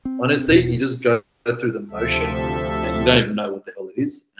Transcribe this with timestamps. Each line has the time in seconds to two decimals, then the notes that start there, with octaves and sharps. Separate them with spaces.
0.05 C4
0.48 E1 B2
1.91 D2 C3 F3 A4 E5